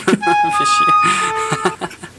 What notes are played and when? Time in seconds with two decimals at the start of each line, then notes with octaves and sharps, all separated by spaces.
0.22 G#5
0.54 D#6
1.22 A4